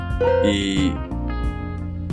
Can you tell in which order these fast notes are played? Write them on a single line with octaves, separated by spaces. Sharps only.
B4 A#5 C5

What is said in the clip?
y